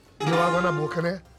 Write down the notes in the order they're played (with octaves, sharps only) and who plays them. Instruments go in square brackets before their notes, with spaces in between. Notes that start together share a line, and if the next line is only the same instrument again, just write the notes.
[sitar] G#4
A#3
F4